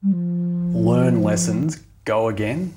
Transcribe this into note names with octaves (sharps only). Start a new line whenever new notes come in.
G3
F3